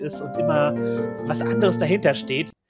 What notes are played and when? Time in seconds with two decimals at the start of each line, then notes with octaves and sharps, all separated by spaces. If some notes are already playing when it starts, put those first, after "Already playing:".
Already playing: G3
0.13 C4 F5
0.35 A#2 D5
0.51 D5
0.55 A#2 C5
0.76 G3 A#4
0.97 C4 A4
1.18 A#2 A4
1.40 A#2 A#4
1.60 F3 A4
1.82 A3
2.03 A2
2.23 C4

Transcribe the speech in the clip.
ist und immer was anderes dahinter steht,